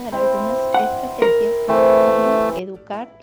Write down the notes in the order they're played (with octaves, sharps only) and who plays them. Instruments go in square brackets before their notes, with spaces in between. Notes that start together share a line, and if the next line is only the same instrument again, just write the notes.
[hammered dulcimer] C4 E4 C5
[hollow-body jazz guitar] F#5
A#4
[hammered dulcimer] E3 C4 [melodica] A3